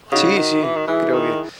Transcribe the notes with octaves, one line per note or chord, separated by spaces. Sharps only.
C#3 D#4 F#4
D#3
E3
D#3
E3 E4 G#4
D#3